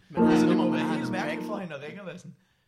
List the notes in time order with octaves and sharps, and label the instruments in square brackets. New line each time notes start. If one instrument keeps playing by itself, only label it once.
[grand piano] F3 A#3 D#4